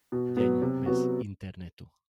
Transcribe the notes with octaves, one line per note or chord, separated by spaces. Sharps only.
B2
F#3 B3
C3
F#3 B3 F#4